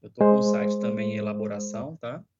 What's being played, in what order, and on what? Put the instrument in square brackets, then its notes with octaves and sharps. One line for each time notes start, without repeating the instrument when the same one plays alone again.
[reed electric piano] G#3 C5